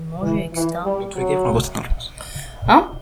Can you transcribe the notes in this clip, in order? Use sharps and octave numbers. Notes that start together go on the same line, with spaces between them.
E3
E3
G3
F#3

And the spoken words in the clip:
le manger, etc. Dans tous les cas, il prend la grosse tête, hein, je pense. Hein?